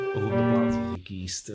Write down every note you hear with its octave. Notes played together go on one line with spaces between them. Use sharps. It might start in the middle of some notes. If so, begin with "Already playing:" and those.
Already playing: G4
A#2 G3